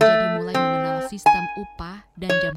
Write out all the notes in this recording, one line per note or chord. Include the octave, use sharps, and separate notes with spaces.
A3
C4
G#5
C#5